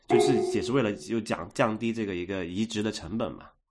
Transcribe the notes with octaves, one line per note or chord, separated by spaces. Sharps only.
F4 F#4 G#4